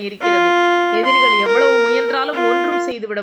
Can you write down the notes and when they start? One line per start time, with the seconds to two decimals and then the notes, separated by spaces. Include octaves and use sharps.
0.21 F4
1.05 C6
1.48 A#4
2.33 F4